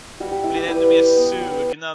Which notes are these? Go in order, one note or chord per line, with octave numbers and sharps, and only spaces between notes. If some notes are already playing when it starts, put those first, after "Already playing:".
G3 F#4
G4
E4
G4
G3 G4 B4
G3
B3
F#3